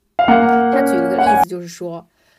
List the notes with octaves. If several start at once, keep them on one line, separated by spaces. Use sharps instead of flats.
F5
A#3 F#5
C#4
F#5
G#5